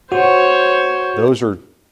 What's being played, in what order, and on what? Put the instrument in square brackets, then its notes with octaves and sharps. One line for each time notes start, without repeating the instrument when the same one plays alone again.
[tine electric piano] F#4 [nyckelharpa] C5 C#5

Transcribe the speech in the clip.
Those are